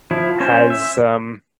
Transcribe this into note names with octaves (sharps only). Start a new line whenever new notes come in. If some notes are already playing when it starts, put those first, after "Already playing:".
F3 E4
C#4 C5
E5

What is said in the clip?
has um,